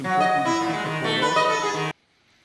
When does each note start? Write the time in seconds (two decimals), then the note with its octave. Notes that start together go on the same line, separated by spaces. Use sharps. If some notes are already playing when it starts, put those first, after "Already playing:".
0.04 F#3
0.20 D#5
0.45 E4
0.61 A#2
0.74 G#3
0.85 D#3
1.04 A3
1.22 B4
1.36 D#5
1.49 A4
1.63 G#4
1.74 D#3